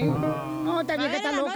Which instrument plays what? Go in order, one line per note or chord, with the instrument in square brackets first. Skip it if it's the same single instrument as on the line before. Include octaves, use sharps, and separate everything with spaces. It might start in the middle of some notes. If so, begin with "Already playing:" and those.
[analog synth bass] D#3
C3
D#3
D#4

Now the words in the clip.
No, esta vieja está en la loca.